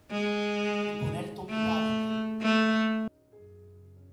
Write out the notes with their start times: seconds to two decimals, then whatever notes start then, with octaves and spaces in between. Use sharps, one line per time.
0.11 G#3
1.49 A3
2.42 A3